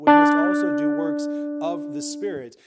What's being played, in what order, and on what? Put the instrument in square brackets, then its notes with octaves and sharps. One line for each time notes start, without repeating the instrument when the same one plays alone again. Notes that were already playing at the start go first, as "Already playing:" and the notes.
[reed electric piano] D4 D5 F#6 A6